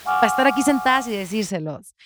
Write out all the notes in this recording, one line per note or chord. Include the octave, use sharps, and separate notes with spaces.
F5 F#5 G#5 C#6 D6 F6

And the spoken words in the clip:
para estar aquí sentadas y decírselos.